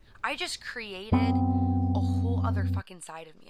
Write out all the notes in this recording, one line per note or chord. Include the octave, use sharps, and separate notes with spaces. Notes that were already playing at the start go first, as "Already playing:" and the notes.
F#2 B3 C4